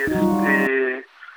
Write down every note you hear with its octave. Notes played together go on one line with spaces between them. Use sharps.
F#3 G3 D#4 F4 F#4